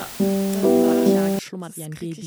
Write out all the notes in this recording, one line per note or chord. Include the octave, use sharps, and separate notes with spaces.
G3
B3 E4 G4
G3